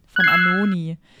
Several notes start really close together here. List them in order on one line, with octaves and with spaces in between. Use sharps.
F#6 G#6 C7 E6